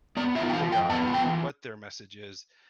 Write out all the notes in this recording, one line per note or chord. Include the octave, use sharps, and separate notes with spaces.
B3 D5
F4 E5
G5
E3 F5
F2 G5
B3 A5
F4
G5
E3